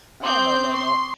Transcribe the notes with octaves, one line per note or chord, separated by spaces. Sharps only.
C4 C6 D6 D#6 G6
C6 C#6